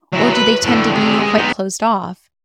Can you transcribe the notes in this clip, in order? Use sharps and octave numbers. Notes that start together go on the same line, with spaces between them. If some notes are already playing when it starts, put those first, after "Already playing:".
F#3 E4
B4
A2 D3
C3 G#4
G#3
B3 D#4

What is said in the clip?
or do they tend to be quite closed off?